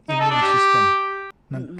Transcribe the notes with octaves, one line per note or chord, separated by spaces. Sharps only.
D#4
A4
D4
G4